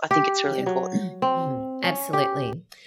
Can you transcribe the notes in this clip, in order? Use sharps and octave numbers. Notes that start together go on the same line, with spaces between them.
G4
F#3
C4
C#4
G4